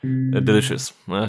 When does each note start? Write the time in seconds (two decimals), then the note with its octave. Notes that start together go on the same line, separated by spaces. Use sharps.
0.03 C3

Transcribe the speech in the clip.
Äh, delicious, ne?